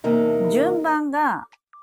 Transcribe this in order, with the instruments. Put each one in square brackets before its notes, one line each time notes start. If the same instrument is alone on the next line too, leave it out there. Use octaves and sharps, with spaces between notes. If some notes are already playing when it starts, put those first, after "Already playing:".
[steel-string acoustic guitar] E2 C3 A#3 D#4